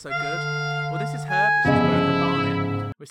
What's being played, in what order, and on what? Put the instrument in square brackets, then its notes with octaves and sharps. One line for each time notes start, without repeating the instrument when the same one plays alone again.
[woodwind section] D3 [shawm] F5
[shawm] G#5
[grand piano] G1 C#3 D#5 [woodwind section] F3 [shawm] E4
[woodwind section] G#2